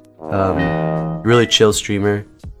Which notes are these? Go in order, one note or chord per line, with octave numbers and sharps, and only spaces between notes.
D#2
E3 D#5
E5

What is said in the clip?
Um, really chill streamer,